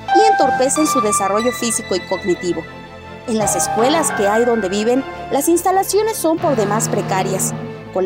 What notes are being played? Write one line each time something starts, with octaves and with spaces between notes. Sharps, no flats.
G5
D6
B6
D#5 G5 G#5
F#1 F#2 G#4 A4 C#6
F5 F#5 G6
F4 F5
D#2 A#2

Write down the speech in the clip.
y entorpecen su desarrollo físico y cognitivo. En las escuelas que hay donde viven, las instalaciones son por demás precarias. Con